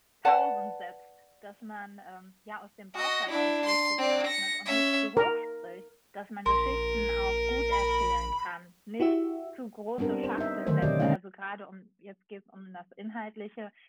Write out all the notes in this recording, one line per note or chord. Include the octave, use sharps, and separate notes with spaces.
B4 D5 F#5 A5
F#4 D#5
D4 E4
C6
C4 D5
A#6 C#7
C#4 E5
A#4
A#1 A#4 C6
B5
E4 F#4 G4 E5
G3 B3 C4 D4 A#4
C5
D#4 E5
D3 D#3 F#3 A3 C5
B2 C4 G4 D5 D#5
D3 G#3 A#3 C#4 D#4 F5